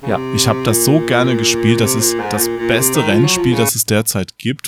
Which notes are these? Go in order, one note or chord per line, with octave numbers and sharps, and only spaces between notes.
C#3
C3
A#2
C3
A#2
G#2
A#2
A#2
C3
D#3
F3
F#3
F3
C#3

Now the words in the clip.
Ja. Ich habe das so gerne gespielt. Das ist das beste Rennspiel, das es derzeit gibt.